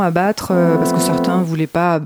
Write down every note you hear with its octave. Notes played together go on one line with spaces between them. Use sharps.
F2 F3 A3 B3 C4